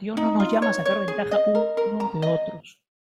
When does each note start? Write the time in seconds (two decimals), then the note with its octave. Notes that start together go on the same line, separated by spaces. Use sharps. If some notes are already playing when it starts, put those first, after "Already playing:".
0.17 D#4
0.40 F4
0.62 C#5
0.86 C#5
1.08 G#4
1.31 D#5
1.55 A#4
1.77 A#4
2.00 A#5
2.22 D#5